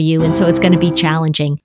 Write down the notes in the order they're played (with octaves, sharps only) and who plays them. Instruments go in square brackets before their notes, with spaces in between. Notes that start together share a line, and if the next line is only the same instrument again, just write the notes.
[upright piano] C2 [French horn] C4 [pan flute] E4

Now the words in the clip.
you. And so it's going to be challenging.